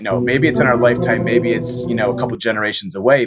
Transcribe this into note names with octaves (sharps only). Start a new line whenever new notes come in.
B2
B2
B2 A3
B2 E4
B2 F3
B2 F3
E3
B2 E3
B2
B2 F3
B2 G3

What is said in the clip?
You know, maybe it's in our lifetime, maybe it's, you know, a couple generations away,